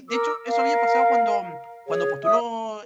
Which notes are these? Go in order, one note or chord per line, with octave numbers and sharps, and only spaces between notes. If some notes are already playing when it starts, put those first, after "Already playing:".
A#4 D6 E6
A#4 F5
G#4 C#5
E5 D#6 E6